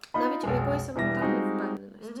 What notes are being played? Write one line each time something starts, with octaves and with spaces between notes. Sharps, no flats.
D#4 F4 D#5 B5
B1 F2 G#3
E1 E3 G3 A#6
G3 G#3 C4 D#4 F4 F#4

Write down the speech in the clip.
Навіть якоїсь елементарної впевненості.